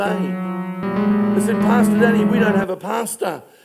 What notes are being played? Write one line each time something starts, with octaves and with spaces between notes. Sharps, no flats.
F3 F#3
F3
A#2 G3
G#3
G3
A#2
G3
E3 G#3
A3
E3 G#3
F#3
A2 G3